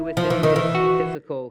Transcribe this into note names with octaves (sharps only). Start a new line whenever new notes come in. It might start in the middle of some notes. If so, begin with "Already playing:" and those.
Already playing: E4
F3
E3
D#3
E3
F#4